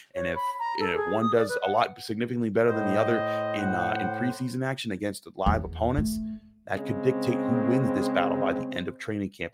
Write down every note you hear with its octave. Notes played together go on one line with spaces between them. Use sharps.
C#5
B5
A#5
A4
G#4
D#6
D5
B4
F#5
A2 C5 D#5
F#5
E2
A3
C#3 G#3 C4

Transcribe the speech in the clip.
and if if one does a lot significantly better than the other in uh, in preseason action against live opponents, that could dictate who wins this battle by the end of training camp.